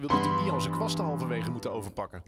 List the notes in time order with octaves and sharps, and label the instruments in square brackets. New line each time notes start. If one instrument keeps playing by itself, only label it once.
[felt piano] G2 B3 [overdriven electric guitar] E3 F#5 [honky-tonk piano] B5 C6